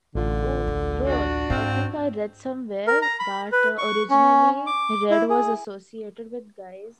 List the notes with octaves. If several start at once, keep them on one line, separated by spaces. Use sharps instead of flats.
A1 D3 F4
D2
D4 F#4
G#2 C4 F5
A#4
A#5
B5
B4
C#6
C#4
D6
E4
G#4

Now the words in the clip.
Oh, bro, I think I read somewhere that uh, originally red was associated with guys